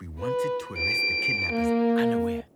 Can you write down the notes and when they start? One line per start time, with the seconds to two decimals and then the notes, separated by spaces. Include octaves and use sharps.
0.20 B4
0.78 D7
1.52 A#3